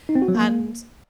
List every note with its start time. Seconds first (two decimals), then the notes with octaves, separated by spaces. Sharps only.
0.09 D#4
0.15 C4
0.22 F#4
0.28 F#3
0.35 A#3